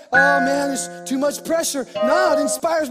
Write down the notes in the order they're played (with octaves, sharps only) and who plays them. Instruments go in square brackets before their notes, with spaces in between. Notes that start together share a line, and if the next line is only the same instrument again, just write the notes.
[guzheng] F3 [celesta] F#6 G#6
[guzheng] C4 [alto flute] D#5